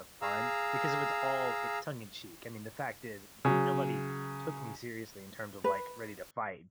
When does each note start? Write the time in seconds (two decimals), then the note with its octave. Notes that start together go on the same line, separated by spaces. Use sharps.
0.22 G#4 F5 A#5 E6
3.45 C#3 F#3
5.64 B4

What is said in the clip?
of fun because it was all tongue in cheek. I mean, the fact is nobody took me seriously in terms of like ready to fight,